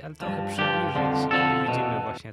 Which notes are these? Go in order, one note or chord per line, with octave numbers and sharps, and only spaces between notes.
G2 F3
G2 F3 G4
F2 D3 F3
F2 D3 F3 A4
E2 B2